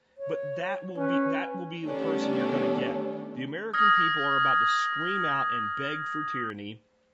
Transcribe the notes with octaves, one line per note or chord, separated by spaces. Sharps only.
C#5
C#4 B4
D#3 G3 A3 B3 C#4 D4
D#6 F6 G#6 A#6